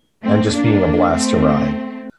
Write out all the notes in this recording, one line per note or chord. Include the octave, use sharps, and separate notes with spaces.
A3 C4
A#3 D4
A3 C4